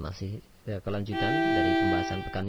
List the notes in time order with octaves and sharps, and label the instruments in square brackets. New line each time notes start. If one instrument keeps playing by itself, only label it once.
[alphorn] E4 [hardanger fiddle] G4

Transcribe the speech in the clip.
masih eh, kelanjutan dari pembahasan pekan